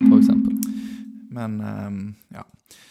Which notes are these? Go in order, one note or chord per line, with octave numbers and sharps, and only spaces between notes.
G#3 A3 C4